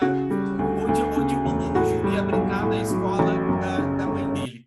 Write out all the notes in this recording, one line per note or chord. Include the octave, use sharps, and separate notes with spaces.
C#3 F#4
G3
D2
D2
C#3
E1
A2 F#4
G3
B1
A2
F#3
A1
F#2
C#3
G1